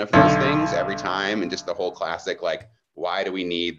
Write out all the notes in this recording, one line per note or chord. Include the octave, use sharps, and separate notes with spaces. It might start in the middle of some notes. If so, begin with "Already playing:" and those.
B1 D3